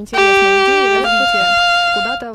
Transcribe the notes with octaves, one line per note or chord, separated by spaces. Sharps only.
G4
F5